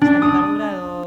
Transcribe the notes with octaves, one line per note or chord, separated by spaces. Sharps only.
D4
D#6